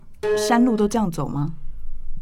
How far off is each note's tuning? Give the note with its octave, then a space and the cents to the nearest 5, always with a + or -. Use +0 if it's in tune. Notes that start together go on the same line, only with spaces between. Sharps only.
G#3 +30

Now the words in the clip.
山路都这样走吗？